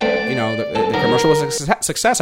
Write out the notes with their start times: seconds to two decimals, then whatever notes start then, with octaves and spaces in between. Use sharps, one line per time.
0.01 A3 C5 D5 G5
0.75 A4 A5
0.94 D#3 F#3 A#4